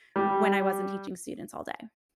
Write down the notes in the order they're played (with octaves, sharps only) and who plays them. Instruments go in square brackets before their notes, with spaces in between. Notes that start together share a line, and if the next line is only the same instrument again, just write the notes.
[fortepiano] G3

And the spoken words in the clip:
when I wasn't teaching students all day.